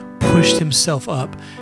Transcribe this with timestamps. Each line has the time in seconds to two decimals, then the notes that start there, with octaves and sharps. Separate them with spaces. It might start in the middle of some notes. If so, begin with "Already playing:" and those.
0.22 A2 F#3 C#4 E4 G4 B4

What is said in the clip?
pushed himself up.